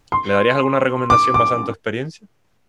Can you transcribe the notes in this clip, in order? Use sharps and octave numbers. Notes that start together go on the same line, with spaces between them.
C6
D6
D6